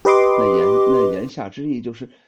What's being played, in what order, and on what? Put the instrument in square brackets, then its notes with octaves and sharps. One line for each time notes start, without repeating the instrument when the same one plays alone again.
[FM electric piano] G4 B4 D#5 C6 D6